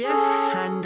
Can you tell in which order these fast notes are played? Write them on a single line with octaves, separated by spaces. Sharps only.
G#4 C#4 A4